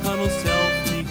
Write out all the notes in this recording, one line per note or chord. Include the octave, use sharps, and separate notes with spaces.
C#5
D5